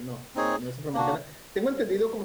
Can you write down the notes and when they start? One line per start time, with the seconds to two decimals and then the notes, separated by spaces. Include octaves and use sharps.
0.35 C4 D#4 G#4 C#5
0.94 A#3 D4 F#4